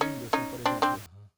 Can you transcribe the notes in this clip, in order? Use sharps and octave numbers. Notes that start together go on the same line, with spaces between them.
C#4 D#4
C#4 D#4
C4 D4
C4 D4